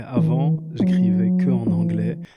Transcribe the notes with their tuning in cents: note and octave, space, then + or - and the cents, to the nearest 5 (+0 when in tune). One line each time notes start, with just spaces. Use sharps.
D#3 +45
F#3 -25
F3 -40